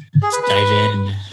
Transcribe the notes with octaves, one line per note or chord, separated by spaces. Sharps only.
G#4
B4
B4